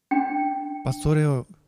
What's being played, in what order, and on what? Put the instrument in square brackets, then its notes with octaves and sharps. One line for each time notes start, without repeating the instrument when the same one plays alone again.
[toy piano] D4 G5